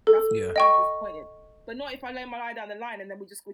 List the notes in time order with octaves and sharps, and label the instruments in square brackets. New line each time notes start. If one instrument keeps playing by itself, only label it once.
[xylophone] A4
D#5 G5 C#6